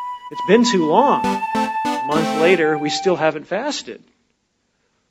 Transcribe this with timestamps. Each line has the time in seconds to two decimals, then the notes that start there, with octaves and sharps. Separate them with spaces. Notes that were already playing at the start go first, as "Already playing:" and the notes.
Already playing: B5
0.31 B5
0.63 B5
0.93 A5
1.24 G3 B3
1.55 A3 C4
1.85 B3 D4
2.11 D4
2.15 A3 C4 G5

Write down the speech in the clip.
It's been too long. Month later, we still haven't fasted.